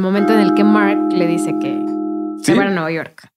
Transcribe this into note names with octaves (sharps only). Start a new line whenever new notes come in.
G#3 D#4 F4 G4 F5 E6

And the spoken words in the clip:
momento en el que Mark le dice que se Sí. va a Nueva York.